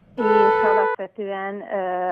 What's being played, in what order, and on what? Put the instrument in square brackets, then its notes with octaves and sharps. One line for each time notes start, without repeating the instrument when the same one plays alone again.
[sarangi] A4 [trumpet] B4